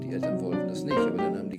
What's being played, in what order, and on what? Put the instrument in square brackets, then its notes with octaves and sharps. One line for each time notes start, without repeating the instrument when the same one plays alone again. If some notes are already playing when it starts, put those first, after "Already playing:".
Already playing: [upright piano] C3 D#3 G3
C4
[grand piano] D#4 D#5
[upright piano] F#3
[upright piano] F#3 [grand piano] D4 D5
[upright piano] D#3
[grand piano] C5
[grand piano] A#3 A#4 [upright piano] D#4
[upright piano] A3 [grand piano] G4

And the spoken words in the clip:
die Eltern wollten das nicht, aber dann haben die